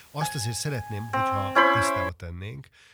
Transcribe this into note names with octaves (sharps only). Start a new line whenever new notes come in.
G#5
C4
C#4 E4 C5 B5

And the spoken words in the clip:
Azt azért szeretném, hogyha tisztába tennénk,